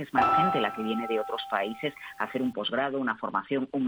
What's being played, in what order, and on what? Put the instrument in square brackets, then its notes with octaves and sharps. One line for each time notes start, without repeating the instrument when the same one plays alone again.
[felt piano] G5 E6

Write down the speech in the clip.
es más gente la que viene de otros países hacer un posgrado, una formación, un